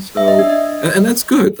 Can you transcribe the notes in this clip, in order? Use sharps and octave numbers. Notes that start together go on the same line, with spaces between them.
E5
D#5
D4
D#5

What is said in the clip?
So and, and, that's good.